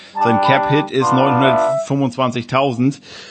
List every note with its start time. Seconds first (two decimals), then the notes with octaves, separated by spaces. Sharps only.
0.16 G3 D4 G4 A5
0.45 B5
1.02 B3 D4 F4 C6
1.44 E5